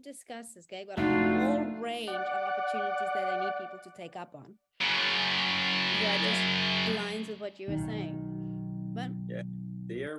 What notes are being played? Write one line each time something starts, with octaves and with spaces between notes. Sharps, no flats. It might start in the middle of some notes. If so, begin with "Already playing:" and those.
F1 F2 G#2 A3 D4 D#4 F4 F#4
D5 F#5
F#2 C#3
B1 D#3